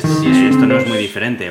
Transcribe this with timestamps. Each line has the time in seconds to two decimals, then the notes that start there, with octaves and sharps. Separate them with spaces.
0.04 D#3
0.26 C4
0.51 C4
0.70 C5
0.87 C5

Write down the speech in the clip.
esto tiene eh, esto no es sus- muy diferente,